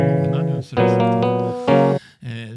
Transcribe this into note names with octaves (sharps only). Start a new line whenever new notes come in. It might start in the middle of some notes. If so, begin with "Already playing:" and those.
Already playing: C#3 E3
A#2 F#3 B3
A#3
B3
C#3 F#3 A#3 C#4